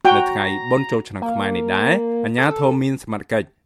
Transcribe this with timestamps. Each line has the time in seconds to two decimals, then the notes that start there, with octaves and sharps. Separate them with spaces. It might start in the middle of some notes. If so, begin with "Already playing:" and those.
0.05 F#4 G5 A#5
1.22 A#3
2.38 A4